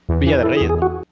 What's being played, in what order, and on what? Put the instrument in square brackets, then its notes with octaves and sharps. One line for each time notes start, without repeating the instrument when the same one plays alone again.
[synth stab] E2
E3
[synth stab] E3 [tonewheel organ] A4
[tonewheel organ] G#4
[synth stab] E2
[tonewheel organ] G#4
F#4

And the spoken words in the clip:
Villa de Reyes, ¿no?